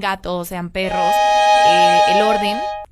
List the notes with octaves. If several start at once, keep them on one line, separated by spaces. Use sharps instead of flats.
D#5 G#5